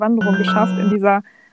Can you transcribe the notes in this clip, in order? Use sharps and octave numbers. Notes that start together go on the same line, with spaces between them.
F#3 F#6
G6
E6 F#6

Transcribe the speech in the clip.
Wanderung geschafft in dieser